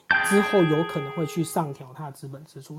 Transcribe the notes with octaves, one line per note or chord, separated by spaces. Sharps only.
G#4 G5 A5 G6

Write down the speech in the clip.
之后有可能会去上调它的资本支出。